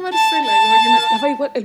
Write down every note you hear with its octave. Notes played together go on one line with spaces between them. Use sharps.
A5
A5